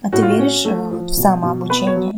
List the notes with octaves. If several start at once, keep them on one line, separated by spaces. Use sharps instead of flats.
A2 F#4
F4
F#4
C#4
A3
F3
B2
B2
B3 B4
C#5
F#3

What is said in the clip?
А ты веришь э, вот, в самообучение?